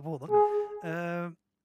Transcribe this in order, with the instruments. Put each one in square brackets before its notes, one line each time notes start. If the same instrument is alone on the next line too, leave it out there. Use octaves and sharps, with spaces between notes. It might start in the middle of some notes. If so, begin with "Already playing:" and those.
[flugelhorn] G#4